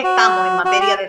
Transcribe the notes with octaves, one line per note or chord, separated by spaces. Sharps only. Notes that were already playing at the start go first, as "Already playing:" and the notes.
F#4
F#4
G4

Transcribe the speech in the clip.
estamos en materia de